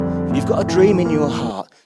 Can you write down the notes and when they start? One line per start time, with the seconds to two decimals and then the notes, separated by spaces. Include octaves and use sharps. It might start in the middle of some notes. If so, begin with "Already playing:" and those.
Already playing: F2 D3 G3 D4
0.31 A2
0.68 E3
1.05 A#3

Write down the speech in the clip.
If you've got a dream in your heart,